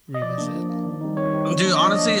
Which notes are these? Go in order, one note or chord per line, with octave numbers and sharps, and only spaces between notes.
D#5
F3 D5
A#3 D4
F3
A#3 D4
D#3
G3 C4 D#4
D#3 C#5
G3 C4 D#4
F3
A#3 D4
D#5
F3 D5
A#3 D4 D#5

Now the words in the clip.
revisit? Dude, honestly,